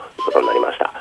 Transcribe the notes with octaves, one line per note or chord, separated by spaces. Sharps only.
C6
D5
B5